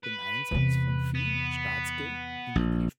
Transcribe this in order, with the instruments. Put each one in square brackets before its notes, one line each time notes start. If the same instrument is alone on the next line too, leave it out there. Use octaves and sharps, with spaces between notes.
[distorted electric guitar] B4
[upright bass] E2 C3
[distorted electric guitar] B3
[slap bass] A#1